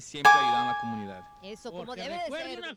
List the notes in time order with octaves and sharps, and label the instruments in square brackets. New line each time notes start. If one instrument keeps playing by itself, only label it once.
[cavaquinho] G#5 D6